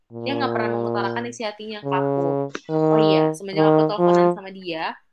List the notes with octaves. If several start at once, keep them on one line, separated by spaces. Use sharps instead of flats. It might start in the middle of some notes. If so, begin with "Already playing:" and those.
A#2
C#3
D#3
D#3
F3